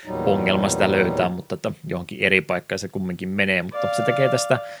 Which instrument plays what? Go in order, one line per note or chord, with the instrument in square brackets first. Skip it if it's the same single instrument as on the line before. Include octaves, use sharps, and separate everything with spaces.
[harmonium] E2 A#2 F#3 G3 D#4
[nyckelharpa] D5 F5